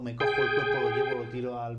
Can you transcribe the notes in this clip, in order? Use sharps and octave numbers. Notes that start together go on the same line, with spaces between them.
G#4 G5